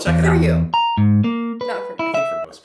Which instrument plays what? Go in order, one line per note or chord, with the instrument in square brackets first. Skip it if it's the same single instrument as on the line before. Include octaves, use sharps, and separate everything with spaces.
[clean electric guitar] E2
A#5
G#2
A#3
B4
E4
E5